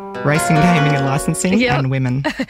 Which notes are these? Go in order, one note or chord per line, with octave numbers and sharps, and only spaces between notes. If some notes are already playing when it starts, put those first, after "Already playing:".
Already playing: G3
B2
F#3 F4
A#3 F#4
C#4 B4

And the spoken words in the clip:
racing, gaming and licensing, Yeah. and women.